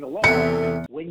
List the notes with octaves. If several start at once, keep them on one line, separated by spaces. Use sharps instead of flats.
E2 C3 E3 A4 C#7